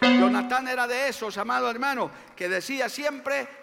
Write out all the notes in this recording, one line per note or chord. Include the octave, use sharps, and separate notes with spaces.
B3 C5 C#5 F#5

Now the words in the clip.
Jonatán era de esos, amado hermano, que decía siempre